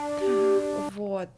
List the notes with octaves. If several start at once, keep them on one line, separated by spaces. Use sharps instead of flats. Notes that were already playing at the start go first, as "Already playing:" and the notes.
Already playing: D4
G4